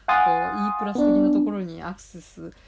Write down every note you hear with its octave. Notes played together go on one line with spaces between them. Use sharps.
F5 F#5 G#5 C6 D#6 A6
B3 D4